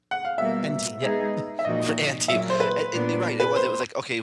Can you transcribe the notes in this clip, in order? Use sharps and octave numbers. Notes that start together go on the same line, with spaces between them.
F#5
F5
B2 G3 A#3 E5
G#3 B3 D#4 G#4
E5
A#2 F3 A#3 D#4 F#4 D#5
A#2 F#3 A#3 E5
C5
B4
A#2 G3 B3 D4
B4
C5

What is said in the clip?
and team. Yeah. and team. It, it, right, it was. It was like okay.